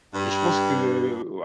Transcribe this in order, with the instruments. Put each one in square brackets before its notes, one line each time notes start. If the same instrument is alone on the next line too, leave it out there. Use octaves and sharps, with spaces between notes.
[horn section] G2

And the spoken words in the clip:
Et je pense que